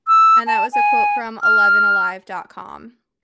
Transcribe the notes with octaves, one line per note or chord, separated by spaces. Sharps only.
E6
A5
G#5
F6